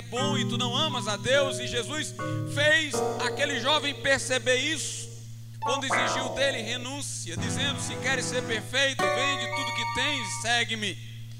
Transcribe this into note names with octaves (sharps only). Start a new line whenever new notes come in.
B2 G3 A#3 G4 C6 G6
B5
F#4 D#5
A2 D3 D#4 C5 D5
F#2 D3 A#3 B3 F5 D#6
C#4 A5
F3 F#3 A#3 B3 D#4 E4
G2 E3 B3
F#4 D5 C#6 A#6 C7
A#5 D6 C#7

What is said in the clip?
bom e tu não amas a Deus, e Jesus fez aquele jovem perceber isso quando exigiu dele renúncia, dizendo: Se queres ser perfeito, vende tudo que tens e segue-me.